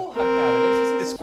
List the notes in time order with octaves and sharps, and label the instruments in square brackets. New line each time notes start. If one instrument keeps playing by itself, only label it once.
[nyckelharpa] C4 A#4